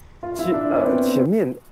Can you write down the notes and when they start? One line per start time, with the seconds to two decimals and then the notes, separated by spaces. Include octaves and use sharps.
0.23 F4
0.39 E4
0.54 D4
0.70 C#4
0.78 B3
0.85 C4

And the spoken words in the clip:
其呃前面